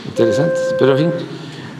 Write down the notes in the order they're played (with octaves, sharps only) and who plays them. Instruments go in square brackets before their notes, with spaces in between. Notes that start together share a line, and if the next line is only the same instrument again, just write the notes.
[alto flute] C5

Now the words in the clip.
interesantes, pero en fin,